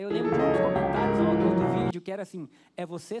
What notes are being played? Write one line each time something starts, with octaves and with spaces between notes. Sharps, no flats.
E3 G#4
A4
C#2
D#5
F#3 C#5
C#2 G4
G#2 A#4
E3
F#3
C2